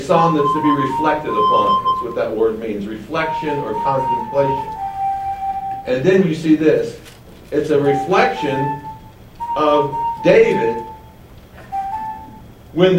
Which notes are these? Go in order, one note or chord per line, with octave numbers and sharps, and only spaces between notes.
C6
C6
A#5
C6
A#5
C6
A#5
A5
A#5
A#5
A5
A#5
A5
G5
G5
G5
A5
A#5
A#5
A#5
A5
G5
A5